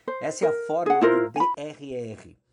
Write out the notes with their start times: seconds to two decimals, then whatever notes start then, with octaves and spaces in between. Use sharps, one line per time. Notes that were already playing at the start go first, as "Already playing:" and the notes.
0.08 C5
0.43 A#4
0.86 G#4 F#5
1.01 E4 F4 A#4 C5
1.36 G#5 B5